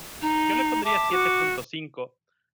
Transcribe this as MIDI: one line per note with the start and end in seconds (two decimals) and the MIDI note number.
0.22 0.83 63
0.85 1.08 76
0.85 1.08 81
0.85 1.40 86
1.10 1.54 66